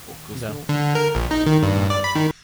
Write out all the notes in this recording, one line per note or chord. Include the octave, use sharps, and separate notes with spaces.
D3
A#4
A#1
D#4
D#3
G2
D5
B5
D#3